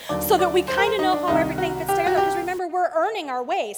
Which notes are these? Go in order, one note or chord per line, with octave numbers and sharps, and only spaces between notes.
D#2 D3 F#3 D5
D5
C5
A#4
C5
D#4
D4
C2 C3 D#3 G3 D#4
F#4
G4
F#4
G4